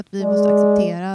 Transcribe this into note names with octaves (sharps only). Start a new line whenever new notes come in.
G#3 D5